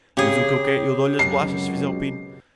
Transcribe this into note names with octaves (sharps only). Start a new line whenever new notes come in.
C#3 C4 G4 G#4
C#2 F#2 B2 C7